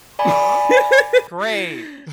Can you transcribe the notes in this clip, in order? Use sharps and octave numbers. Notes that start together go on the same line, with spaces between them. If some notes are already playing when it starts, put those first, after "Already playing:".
D5 G#5 B5